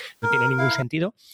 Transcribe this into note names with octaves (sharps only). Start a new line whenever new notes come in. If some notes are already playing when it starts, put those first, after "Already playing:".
A#4
E4 F5